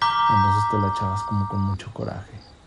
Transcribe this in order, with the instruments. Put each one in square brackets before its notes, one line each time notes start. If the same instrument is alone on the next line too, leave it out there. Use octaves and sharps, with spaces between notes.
[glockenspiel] A#5 D6 F6 G6 B6 G7